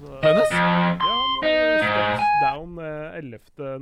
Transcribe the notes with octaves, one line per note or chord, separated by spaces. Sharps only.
D#5
F2
C6
D#4
G#2
G#5